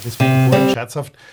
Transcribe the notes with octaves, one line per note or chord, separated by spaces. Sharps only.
C3
G3 C4